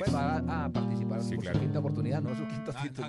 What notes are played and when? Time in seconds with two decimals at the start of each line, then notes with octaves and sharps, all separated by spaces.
0.06 E2 B2 F3 C#4
0.75 A#2 G3
1.54 G#2 D3 D#3
2.27 A3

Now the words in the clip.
Pues va a, a participar Sí, por claro. su quinta oportunidad, no su quinto título.